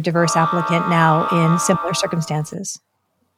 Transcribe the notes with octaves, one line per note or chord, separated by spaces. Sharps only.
C#4 D#4 A4 E5 D6 D#6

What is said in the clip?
diverse applicant now in similar circumstances?